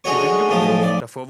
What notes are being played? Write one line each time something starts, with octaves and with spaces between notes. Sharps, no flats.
D3 G#3 D#4 F#4 C#5 C#6
B1 A2 F3 D#4 A5
D5